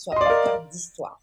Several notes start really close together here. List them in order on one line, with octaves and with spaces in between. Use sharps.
D#5 C6 D5 F5 A#4